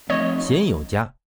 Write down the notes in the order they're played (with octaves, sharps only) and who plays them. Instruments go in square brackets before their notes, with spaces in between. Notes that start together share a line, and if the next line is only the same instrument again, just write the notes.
[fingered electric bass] F3 A3 C4 [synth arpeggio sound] C#5 D#5